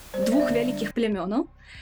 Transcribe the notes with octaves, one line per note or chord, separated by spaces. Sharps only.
G3 C5
D5
B3 D4 D5 E5
D3
G3 D4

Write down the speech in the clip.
двух вялікіх плямёнаў.